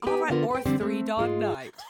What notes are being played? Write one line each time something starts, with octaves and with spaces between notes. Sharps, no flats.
B3 G4 B4 G5 G#5
D3 B3 F4 A#4
B4 G5
D3 G3 C4 D4 C5
A3 C4
G#2 G#3 F4